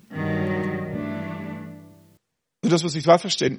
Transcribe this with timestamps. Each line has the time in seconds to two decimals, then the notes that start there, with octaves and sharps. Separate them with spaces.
0.12 G2 D#3 F#3
0.88 G2 E3 A3 D4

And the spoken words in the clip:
Nur das, was ich wahr verstehen.